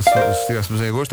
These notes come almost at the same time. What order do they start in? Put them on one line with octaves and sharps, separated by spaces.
F5 D5 C5 A#4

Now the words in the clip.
se, se estivéssemos em agosto,